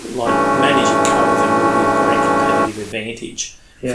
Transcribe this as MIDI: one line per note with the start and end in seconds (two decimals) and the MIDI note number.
0.25 2.65 43
0.25 2.65 52
0.25 2.65 57
0.25 2.65 61